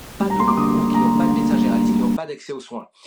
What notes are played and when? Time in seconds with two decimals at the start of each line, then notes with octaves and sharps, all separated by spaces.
0.20 G3
0.30 A#5
0.39 A#3 C6
0.48 D6
0.57 D3 D#6
0.76 D3
0.94 A#3 A#5
1.14 D3
1.32 A#3
1.51 G3
1.70 A#3
1.89 G3